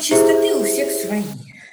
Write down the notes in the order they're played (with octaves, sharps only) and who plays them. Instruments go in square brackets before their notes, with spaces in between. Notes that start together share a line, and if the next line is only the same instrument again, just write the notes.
[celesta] E4 G4 G#4 C5 E5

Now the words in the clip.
чистоты у всех свои,